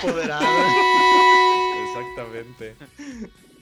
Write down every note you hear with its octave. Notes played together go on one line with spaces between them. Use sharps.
F#4 B5